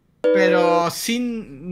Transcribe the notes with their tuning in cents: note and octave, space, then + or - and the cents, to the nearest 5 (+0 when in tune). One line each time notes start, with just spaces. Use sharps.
D#4 +20 B4 +5 D5 +0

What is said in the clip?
Pero sin.